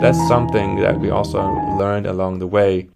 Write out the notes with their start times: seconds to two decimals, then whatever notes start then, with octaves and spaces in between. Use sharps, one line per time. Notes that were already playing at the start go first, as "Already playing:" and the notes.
Already playing: E2 C3 E3 G#5
0.19 A#5
0.87 D#2 D#3 G3
1.38 A5
1.56 G#5